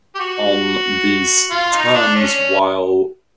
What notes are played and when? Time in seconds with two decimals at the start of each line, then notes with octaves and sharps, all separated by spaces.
0.15 G4
0.20 F#4
1.51 F4
1.72 D#4
1.94 D4
2.15 C#4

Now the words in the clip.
on these terms while